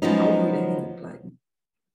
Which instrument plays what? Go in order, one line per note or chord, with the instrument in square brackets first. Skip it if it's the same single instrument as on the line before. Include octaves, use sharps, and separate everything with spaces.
[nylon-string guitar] F3 F#3 G#3 B3 C#4 D#4